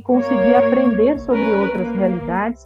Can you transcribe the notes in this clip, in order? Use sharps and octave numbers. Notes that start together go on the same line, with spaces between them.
A#3 C#5
C#4 A#4 B4
A#3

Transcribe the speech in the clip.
conseguir aprender sobre outras realidades